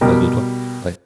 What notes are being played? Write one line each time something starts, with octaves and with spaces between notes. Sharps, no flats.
B2 G3 G4 A#4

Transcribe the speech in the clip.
face de toi. Ouais.